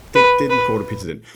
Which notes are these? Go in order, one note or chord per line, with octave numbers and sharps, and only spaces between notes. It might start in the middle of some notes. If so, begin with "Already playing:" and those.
B4
B4